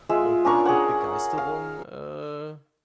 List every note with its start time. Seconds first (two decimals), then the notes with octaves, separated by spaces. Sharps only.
0.09 G#3 F4 E5
0.45 C#4 D4 A#4 C#6
0.65 G#4 C#5 F#5
1.38 F5